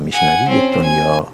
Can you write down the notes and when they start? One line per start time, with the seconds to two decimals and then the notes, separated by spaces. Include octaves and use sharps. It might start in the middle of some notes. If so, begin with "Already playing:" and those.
0.12 F#5 G#5
0.48 C4 C#4
0.82 G#5